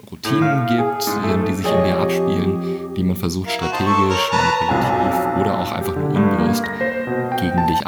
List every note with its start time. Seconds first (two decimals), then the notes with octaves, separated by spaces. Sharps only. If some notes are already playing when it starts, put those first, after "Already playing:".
0.25 A2
0.42 F5
0.78 G#4
1.07 G#2
1.23 A3
1.64 F2 G4 G#4 C#5 D#5 G#5
3.46 E4 A#4 F5
3.60 F#4
3.72 D#4 C5 A5
3.86 A4 C#6
4.09 A#4 C#5
4.31 B4 A5 A#5
4.69 B1 F2 G#5
5.81 G4
5.96 D3
6.16 G2
6.39 A#3
6.64 A#6
6.81 C5
7.07 B2
7.32 G5
7.58 A5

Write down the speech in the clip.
Routinen gibt, äh, die sich in dir abspielen, die man versucht strategisch, manipulativ oder auch einfach nur unbewusst gegen dich